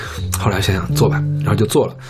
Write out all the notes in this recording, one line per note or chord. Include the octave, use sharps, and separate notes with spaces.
F#2
D3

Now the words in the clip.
后来想想做吧，然后就做了。